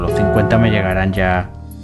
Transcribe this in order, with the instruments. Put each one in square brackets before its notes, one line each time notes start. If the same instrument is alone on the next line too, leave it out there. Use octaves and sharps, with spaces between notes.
[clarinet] F3 [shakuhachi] F#4 [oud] G#4 [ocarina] E5